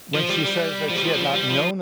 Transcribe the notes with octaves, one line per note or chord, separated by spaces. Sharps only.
F3
G3
G3
F3
G3
F3
G3
F3
G3
F3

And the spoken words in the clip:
when she says that she had not known